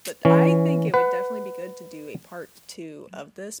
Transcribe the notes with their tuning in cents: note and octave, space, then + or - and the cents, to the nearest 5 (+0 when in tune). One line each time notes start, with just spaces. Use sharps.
E3 +5 C#4 +10
B4 +20 F#5 +0